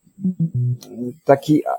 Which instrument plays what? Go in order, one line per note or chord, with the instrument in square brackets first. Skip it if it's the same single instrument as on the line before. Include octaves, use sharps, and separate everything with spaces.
[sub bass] F#3
E3
B2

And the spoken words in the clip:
taki,